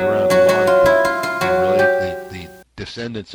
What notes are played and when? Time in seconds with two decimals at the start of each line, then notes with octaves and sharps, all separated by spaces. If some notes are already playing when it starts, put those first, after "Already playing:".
Already playing: E2 F#3 F#4
0.30 F#3 F#4
0.49 F#3 F#4
0.67 F4
0.86 E4
1.05 F4
1.23 F4
1.41 F#3 F#4
1.79 G4